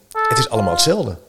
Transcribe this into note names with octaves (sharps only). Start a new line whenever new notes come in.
A4
F4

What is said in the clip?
het is allemaal hetzelfde.